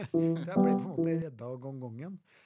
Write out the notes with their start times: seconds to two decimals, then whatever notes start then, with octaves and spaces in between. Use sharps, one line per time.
0.14 E3
0.56 G3 B3
0.98 E3